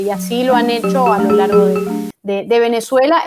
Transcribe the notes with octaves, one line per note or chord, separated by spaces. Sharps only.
F#3
A3 D4
F#3 G4
G4
A3 D4
G#4
F#3 G#4
G4
A3 D4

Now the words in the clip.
Y así lo han hecho a lo largo de, Venezuela.